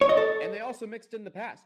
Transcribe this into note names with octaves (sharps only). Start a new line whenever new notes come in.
C#5
D#5
A4